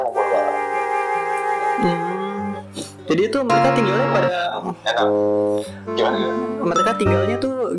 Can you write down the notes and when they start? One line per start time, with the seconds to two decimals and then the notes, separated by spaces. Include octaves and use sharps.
0.14 G4 G#4 A#4 C5
3.50 C#3 A#3 F4 E6
5.00 G#2
5.87 A3 F4
6.76 G3 E6
7.06 G2 G4 A#4 D#5